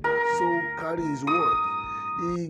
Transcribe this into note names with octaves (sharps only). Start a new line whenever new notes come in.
A#4
D#6